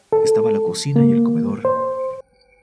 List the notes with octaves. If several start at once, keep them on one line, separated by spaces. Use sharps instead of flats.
A4
A#3
C5